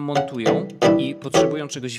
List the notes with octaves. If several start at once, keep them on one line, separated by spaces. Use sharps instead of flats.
C#3 F#5
C2 D3 E3
A#2 D#3 E3 G3 D4 E4
F#2 E3 G4 A4 C#5